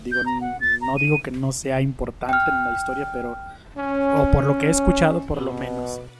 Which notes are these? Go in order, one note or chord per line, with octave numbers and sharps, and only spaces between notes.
G6
A#5
F#5
A6
A#5
D#7
G5 F6
C#4
B2